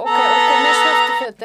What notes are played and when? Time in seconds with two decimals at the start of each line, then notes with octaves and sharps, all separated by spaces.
0.06 B3 A4 A#5